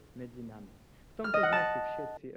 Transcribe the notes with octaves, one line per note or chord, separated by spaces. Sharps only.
F6
D#5
F#5
A5